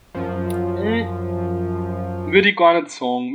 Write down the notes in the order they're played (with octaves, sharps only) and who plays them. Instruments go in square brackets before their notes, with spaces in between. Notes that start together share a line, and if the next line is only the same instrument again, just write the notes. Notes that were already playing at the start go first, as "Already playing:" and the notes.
[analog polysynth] F#2 F3